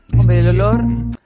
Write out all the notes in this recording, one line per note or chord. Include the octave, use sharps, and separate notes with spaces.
A#1 A#2
A#3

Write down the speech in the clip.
Hombre, el distinguir. olor, ¿Mm?